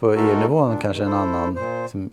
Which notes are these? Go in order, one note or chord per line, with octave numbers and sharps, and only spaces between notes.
G#3 A3 D#4 F#4 A4 A#4
A#2 D4
G2 C3 D#3
E4 A4 C5
A#2 C5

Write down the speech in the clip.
på EU-nivån kanske en annan liksom